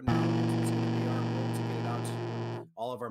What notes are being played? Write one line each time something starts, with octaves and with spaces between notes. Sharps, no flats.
A#2 E3